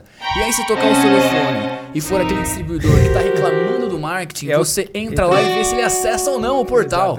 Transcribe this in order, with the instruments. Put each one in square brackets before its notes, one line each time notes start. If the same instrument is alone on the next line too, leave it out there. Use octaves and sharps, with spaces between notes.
[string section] G5 A#5 B5 C#6
C3 C#4 C5 D#5 F#5 A5
F2 D#4 A#4 E5
[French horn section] F#4 G4 A#4 C5
[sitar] F#4 D5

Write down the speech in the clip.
E aí se tocar o seu telefone e for aquele distribuidor que está reclamando do marketing, É você entra entra lá lá. e vê se ele acessa ou não o portal.